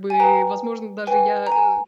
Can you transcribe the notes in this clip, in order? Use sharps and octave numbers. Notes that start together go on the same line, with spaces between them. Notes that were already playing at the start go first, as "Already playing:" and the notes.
G#5
B4 G5 A#5
B4 G5 G#5
A#5
G#5